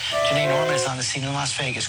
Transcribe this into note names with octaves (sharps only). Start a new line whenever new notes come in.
D5 E5
F#4 C5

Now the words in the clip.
Janai Norman is on the scene in Las Vegas.